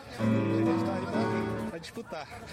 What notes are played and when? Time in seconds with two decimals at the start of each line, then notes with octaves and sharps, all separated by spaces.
0.19 A2 G3 C4
0.66 G2 D3 F#3 B3
1.13 A2 F#3 A3 D4 G4